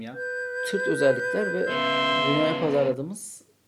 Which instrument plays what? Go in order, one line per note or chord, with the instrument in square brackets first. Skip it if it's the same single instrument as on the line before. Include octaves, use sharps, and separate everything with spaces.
[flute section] B4 G6
[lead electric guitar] C#3 B3 [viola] E5 C6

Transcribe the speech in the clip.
ya. Tırt özellikler ve dünyaya pazarladığımız